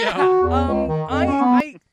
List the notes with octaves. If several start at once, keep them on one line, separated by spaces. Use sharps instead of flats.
F#4
E2
C#2
D#3
F2
C#4
B3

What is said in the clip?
Yeah. Um. I. I.